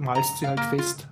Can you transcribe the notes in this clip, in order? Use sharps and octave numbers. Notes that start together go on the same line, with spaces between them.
A#5
F5
A#3
F4